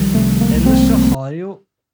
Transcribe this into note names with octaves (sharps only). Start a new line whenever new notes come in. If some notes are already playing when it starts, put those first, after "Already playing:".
Already playing: C2 D#3 F3 G3
C3 A3
A#3
C2
C4